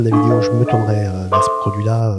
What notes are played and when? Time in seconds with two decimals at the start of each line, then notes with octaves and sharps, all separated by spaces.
0.12 D4 A4 F5 C#6
0.30 B4 D#5
0.66 A4 D#5 F#5
1.32 A4 C5 E5 C6 D6